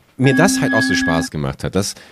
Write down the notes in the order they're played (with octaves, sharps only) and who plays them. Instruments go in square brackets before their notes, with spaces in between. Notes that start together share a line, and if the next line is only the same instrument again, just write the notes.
[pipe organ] C4 [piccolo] G#6